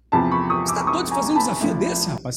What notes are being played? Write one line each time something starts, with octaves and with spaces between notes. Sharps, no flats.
E2 C3 F3 A5 B5
B5 C#6
C#6 D#6
D6 E6
C#6 D#6
G#5 A#5
A5 B5
A1 A2 F3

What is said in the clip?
Você está doido de fazer um desafio desse, rapaz?